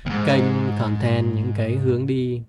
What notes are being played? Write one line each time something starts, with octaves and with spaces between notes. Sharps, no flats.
D#2 G#2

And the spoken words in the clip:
kênh content những cái hướng đi